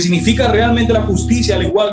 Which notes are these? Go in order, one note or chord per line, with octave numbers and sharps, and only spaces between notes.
D#2 A2 B3